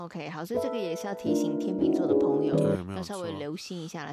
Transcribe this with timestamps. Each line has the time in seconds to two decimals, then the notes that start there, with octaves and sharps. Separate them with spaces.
0.55 A4 B4 E5
1.26 A3 D4 D#4 F4 A#4
1.79 C#4 D#4 E4 F#4
2.09 D4 G#4 B4 C#5
2.53 D#3 G3 C4 B4 C#5 D5